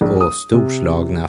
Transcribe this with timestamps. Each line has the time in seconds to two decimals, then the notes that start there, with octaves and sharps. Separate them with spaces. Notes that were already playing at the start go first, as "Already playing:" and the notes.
0.01 A#1
0.21 D#6
0.54 C3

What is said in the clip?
och storslagna